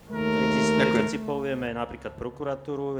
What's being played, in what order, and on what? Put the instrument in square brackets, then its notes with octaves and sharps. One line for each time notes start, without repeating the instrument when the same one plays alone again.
[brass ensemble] D#2 A#4 [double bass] A3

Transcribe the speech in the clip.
existuje, Ďakujem. keď si povieme napríklad prokuratúru.